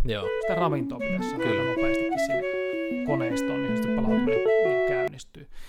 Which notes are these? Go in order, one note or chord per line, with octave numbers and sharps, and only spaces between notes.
A4 B4
E5
F#4
E4
C#4
B3
A3 C#5
F#3
B3 A4
C#4
E4 B4
E4 C#5
F#5
C#4 E5
E5
F#4
C#5
F#4
E4
B3
E4 E5
C#5
C#4 B4
A3
A3
A3 B4
B3
A4 C#5
F#4
A4 E5
F#4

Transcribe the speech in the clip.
Joo. Sitä ravintoa pitäisi saada Kyllä. nopeastikin sinne koneistoon, niin se palautuminen niin kuin käynnistyy.